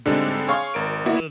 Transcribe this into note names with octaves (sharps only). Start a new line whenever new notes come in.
D3 G3 G#3 C4 D4 D#4
G#4 C#5 F5 C6 C#6
G#1 A#4 D7
A#3 B3 E4 F#4